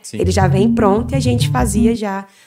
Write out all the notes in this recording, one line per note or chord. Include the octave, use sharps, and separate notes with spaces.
F2
C#3
A#3
B3
E1
D3
A2
D3
C2
A#3